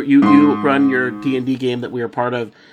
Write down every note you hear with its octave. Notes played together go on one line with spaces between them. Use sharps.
G#2 C6